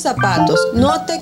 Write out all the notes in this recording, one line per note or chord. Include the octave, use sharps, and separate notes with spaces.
B2 D6 G6
E3 D#4 F5 G5 A5
A4 C5 F6
E2 G#2 G3
F#5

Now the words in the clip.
zapatos. No te